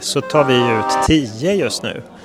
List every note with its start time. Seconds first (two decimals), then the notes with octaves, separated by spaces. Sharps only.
0.22 C5
0.32 C4 D#4 G4 A#4
0.60 C5
0.89 D5